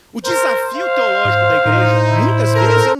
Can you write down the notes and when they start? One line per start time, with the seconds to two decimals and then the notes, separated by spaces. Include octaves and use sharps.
0.24 A#4 C5
0.76 F5
1.25 G#2
1.65 A2 D#4
2.07 E4
2.54 A4 A#4